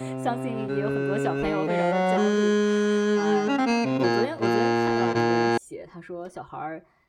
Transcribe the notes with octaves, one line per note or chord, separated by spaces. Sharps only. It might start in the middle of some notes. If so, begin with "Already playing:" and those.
Already playing: C3
C#3
D#3
F3
F#3
G#3
C#4
C4
A#3
C3
C3
A#2
A#2
A#2